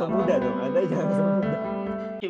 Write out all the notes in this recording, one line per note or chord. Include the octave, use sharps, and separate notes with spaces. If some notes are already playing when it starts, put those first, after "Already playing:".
G3 A3
B3
C4
B3
G3
A3
G3
A3